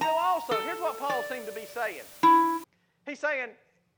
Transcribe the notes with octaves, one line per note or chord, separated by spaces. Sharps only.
A#5
A4
D5
E4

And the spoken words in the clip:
go also. Here's what Paul seemed to be saying. He's saying,